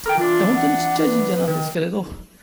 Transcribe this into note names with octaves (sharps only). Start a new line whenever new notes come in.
A4 A#4 G5
E3 D4 F4
F#5
B4
D#3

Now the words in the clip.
本当にちっちゃい神社なんですけれど、